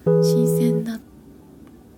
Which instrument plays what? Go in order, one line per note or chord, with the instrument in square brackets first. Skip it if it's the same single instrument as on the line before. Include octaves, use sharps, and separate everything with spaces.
[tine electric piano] E3 G#4 B4